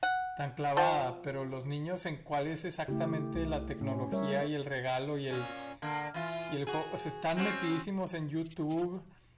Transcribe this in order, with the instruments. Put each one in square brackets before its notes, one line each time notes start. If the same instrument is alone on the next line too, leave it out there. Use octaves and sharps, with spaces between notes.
[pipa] F#5
F3
[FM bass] C#3 [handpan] A3 E4 G4
[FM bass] C2
[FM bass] A2 [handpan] C#4
[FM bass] G3 [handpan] A#4 C#5 E5
[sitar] A#2 C#4
D3 A#3
E3 F4
F#4 G#4
C4 C#4 F#4